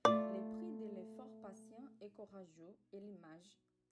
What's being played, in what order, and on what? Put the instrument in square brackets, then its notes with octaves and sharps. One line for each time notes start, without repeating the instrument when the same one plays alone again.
[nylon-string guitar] A3 F4 [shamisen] D5